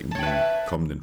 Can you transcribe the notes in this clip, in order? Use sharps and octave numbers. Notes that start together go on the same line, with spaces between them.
B4 C#5 E5 G5 A5